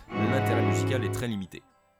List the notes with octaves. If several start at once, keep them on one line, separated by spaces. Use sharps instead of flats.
G#2 E3 G#3 C#4 F#4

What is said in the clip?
l'intérêt musical est très limité.